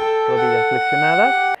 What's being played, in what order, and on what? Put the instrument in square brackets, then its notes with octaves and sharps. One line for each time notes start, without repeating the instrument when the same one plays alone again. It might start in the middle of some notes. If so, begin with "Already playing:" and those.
Already playing: [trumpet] A4 [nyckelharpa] G5
[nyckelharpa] F#5
[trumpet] G4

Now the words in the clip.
rodillas flexionadas